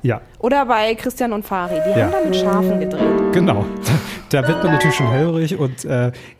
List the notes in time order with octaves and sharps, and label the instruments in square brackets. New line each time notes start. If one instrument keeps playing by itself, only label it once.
[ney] D#5
[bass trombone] F#3
[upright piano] G3 A3 A#3 D#4 E4
[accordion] F2 D#4 F#6 [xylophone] D5
[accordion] F#4 [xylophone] D5 A5 G#6
[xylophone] B6
[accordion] C#3 A3 C6 [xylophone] G7
[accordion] G5